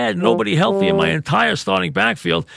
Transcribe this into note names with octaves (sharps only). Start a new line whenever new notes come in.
F3
G3